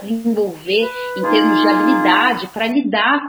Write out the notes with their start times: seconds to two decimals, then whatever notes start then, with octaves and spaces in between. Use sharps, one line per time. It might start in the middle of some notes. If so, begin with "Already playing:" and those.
0.79 B4
1.23 A#3 D#4 F4 G#4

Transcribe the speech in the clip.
desenvolver em termos de habilidade para lidar